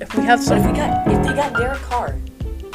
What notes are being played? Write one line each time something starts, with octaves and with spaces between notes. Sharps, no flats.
C#4
C2
A#1
F#5
E1
G6
F6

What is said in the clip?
If we have But some, if we got if they got Derek Carr,